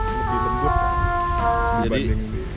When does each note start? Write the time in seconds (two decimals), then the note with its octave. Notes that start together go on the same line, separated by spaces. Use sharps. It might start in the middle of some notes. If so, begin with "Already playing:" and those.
Already playing: A4
0.27 F#4
0.66 F4
1.40 A#3